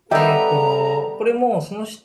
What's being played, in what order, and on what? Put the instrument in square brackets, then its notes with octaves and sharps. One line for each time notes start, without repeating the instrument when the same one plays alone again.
[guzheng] G3 B3 [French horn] A4 [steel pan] D#5 E5 G5 [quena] A#5